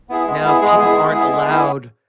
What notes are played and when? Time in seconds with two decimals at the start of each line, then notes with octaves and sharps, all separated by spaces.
0.09 B3 E4 G#4
0.26 G#3
0.44 B3 E4 G#4
0.61 G#3 G#4
0.79 B3 E4 G#4
0.97 G#3
1.14 B3 E4 G#4
1.31 G#3
1.48 B3 E4 G#4